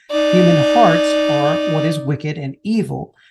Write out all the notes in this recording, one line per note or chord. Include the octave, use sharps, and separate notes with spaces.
D#4 D5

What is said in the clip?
Human hearts are what is wicked and evil.